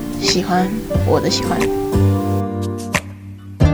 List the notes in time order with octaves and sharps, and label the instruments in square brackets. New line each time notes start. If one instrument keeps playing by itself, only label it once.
[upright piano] G2 [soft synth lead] G4
[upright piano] E3 G3 E4 [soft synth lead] B4
[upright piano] G2 [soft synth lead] D5
[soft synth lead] B4
[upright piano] G3 E4 G4
[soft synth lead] B4
[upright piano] D3 [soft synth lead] G4
[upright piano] G3 D4 B4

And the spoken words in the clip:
喜欢我的喜欢。